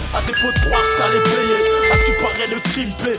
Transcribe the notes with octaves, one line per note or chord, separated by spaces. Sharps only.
G#6 F7
A4 D6 C#7
A6 C7